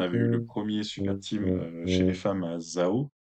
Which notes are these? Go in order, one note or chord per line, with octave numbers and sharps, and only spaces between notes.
A#2
G2
F#2
F#2